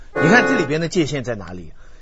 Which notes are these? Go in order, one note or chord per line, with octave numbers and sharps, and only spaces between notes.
D3 F3 C4 F#4 G#4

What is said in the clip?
你看这里边的界限在哪里？